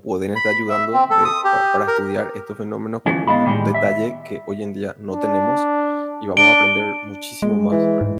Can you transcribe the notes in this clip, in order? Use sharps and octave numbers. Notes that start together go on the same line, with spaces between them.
B5
E5
C4
A4
D#6
G4
A#4
E3 F3 C#4
B3 D#5 F5 B5
A2 D#3 G3 G#3
E5
D4
D4 D7 G7
G#3
E3
G#2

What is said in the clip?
pueden estar ayudando de, para estudiar estos fenómenos con un detalle que hoy en día no tenemos y vamos a aprender muchísimo más, ¿verdad?